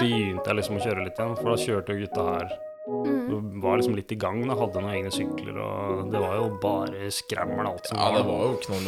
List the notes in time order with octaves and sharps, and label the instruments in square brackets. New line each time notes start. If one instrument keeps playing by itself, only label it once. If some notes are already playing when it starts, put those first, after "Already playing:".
[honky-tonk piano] G#4
C#5
[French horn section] F#2 C#3 F#3 B3 [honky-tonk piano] D#5
[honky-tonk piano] F#5
D#5
C#5
[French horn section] D#3 B3 F#4 [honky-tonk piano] D#5
[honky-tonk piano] C#5
D#5
[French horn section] F#3 B3 G#4 [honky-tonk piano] F#5
[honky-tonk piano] F#5
D#5
[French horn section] B2 B3 G#4
F#3 B3 F#4
B2 B3 G#4
[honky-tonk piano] D#5
D#5
B4
[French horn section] F#2 D#3 B3 D#4 [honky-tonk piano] C#4
[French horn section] D#3 F#3 B3 [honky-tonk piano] F#4
[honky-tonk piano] G#4
B4
[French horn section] C#3 B3 D#4
[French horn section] G#2 D#3 B3 [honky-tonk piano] D#5
[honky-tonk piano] D#5
[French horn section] B2 B3 D#4 G#4 [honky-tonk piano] C#5
[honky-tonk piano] G#4
B4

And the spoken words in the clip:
begynte jeg liksom å kjøre litt igjen, for da kjørte jo gutta her Mm. var liksom litt i gang, da, hadde noen egne sykler, og det var jo bare skrammel alt som Ja, det var. var jo knoll